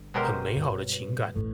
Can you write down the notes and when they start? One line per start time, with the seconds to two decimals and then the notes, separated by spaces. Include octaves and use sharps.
0.14 B2 F#3 G#3 G4 A#4 C5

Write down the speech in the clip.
很美好的情感。